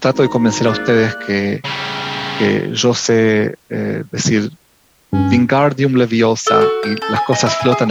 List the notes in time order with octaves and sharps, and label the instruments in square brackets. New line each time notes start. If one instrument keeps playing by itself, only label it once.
[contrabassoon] G#1 [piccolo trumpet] A#5
[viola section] G#3 A#3 [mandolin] E4 F4 D5 [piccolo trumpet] F#6
[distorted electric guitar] C#3 G3
[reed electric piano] G2 [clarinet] C#4
[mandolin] A4
F#4
G6
A4
G#5
D#5
E4
G#5
G#4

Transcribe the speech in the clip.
trato de convencer a ustedes que, que yo sé eh, decir Vingardium Leviosa y las cosas flotan